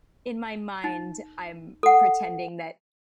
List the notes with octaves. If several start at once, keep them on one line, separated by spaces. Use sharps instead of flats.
D#4
A4 F#5